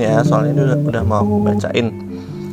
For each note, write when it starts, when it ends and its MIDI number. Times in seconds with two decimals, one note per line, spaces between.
0.08 0.90 50
1.21 1.59 56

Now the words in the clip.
ya soalnya ini udah, udah mau aku bacain.